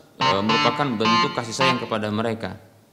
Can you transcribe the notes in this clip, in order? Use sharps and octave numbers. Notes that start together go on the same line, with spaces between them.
C3
D3
F3
F3